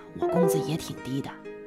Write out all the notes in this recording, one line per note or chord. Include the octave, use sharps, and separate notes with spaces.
F4
E5
B4
G4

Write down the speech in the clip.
我工资也挺低的，